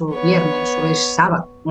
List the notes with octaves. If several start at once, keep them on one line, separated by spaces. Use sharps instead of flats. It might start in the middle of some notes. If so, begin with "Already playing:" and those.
B3 C#5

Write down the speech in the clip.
o viernes o es sábado, no